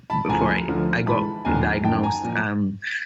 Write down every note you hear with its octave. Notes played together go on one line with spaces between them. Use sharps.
A5 B5
D2 C#3 F3 G#5 A#5
D2 D3 F3
G#2 E3 A5 B5
D#2 D3 F3 G#5 A#5
F#2 D#3 G5 A5
G#5 A#5
A#2 F3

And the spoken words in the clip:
before I I got diagnosed. Um,